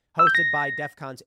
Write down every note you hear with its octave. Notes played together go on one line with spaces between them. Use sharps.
E6
G6
A#6